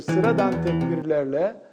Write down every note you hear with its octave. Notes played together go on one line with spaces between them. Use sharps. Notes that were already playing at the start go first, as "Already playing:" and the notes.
E3
C3
B3
E2
E3
C3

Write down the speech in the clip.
sıradan tedbirlerle